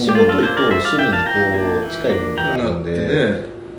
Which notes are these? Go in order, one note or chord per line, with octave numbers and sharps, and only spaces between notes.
G4
G3 F4
F4 A4
A#3 D4 A4 C5
A#4 D5
G3 C5 E5
D5 F5
A#3 D4 E5 G5
F5 A5
E3 G5 A#5
A#3 D4
E3
A#3 D4
E3 G5 A#5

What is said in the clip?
仕事イコール趣味にこう近い部分があるんで、ね。